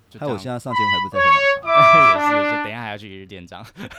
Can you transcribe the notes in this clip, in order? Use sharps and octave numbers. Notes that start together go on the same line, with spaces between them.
B5
C#5
E4 E5 D6
D4